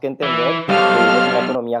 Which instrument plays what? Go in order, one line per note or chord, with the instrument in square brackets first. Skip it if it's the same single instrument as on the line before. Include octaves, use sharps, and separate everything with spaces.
[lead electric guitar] E3 [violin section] B4
[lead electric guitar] B1 [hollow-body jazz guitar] G3 [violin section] A4 C5 F6 [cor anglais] F5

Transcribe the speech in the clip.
que entender que vivimos en una economía